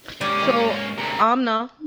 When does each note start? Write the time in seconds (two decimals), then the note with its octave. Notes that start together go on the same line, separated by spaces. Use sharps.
0.21 G#2 A#3 C#4 G4 D5 G#5
0.98 D2 C3 G#4 A#4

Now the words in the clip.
So, Amna,